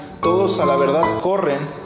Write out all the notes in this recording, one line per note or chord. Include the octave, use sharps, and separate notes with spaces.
A2 C#6
F3 C6
A2 B5